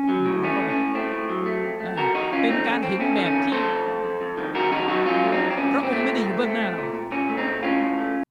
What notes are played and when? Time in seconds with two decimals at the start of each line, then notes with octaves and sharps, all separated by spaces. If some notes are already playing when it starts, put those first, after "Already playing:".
Already playing: C#4
0.09 F#3
0.26 A2
0.44 A3 C#4
0.61 A2
0.69 C#4
0.77 A2
0.95 A3 C4
1.12 A2
1.29 F#3
1.46 A3
1.64 F2
1.80 A3
1.98 F2 F#4 A#4
2.15 D#3 D#4 F#4
2.32 D#3 C#4 F4
2.49 A3 C4 D#4
2.66 F2 C#4
2.83 F2 C4
3.00 A3 C#4
3.17 D#3
3.26 C#4
3.34 F2
3.52 A3 A4 C5
3.69 F2
3.86 F2
4.04 F2
4.21 F2
4.37 D#3
4.55 D#3 F#4 A#4
4.72 F2 D#4 F#4
4.88 F#3 D#4 F#4
5.06 F#3 C#4 F4
5.24 A3
5.32 C4 D#4
5.40 F2
5.50 C4
5.57 A#2 C#4
5.75 A#2
5.83 C4
5.92 A3
6.09 A#2
6.27 A3
6.43 A3
6.61 A3
6.78 A#2
6.94 A#2
7.11 A#2 C#4
7.29 A3
7.37 C4 D#4
7.46 A#2
7.63 A2 C#4 F4
7.81 A2
7.98 A3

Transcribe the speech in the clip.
เอาเข้าไปอ่าเป็นการเห็นแบบที่พระองค์ไม่ได้อยู่เบื้องหน้าเรา